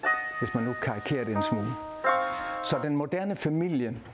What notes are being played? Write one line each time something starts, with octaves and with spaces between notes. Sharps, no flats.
D#5 F#5 A5
D#4
C4 F5 C#6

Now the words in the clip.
hvis man nu karikerer det en smule. Så den moderne familie,